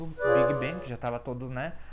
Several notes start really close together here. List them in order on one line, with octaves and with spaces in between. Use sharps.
B4 D5 G#4 F4 C#5